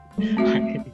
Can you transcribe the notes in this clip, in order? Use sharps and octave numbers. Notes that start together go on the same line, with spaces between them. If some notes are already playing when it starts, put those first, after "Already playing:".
F#3 G#3 A3
C4 F#4 E5